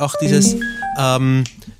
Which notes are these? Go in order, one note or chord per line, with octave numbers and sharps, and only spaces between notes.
D5
G3
A#3
G#6
G5